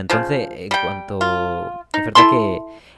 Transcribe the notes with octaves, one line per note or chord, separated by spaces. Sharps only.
C#3 F3
G3 G5
F4
D#4
E4 A4 C6